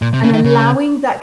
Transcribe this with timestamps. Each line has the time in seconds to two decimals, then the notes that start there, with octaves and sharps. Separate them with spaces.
0.02 A#2
0.13 C3
0.24 C#3
0.33 D#3
0.44 C#3